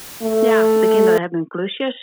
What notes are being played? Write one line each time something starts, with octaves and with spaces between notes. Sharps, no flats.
A3